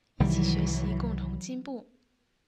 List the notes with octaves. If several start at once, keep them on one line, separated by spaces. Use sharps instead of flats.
C2 D#3 E3 F#3 G3